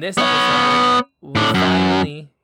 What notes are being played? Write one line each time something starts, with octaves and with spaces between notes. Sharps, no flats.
B3 C#5
A2 D4
F#2